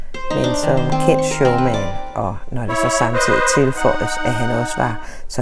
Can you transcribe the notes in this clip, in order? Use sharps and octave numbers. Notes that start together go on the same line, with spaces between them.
C5
D#4
D4
D#3
C5
C4
C#6
A#4
C4
B4
D5
E4 C#5
B4 C5 D#5
D#4 F#5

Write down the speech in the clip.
Men som kendt showman, og når det så samtidig tilføjes, at han også var så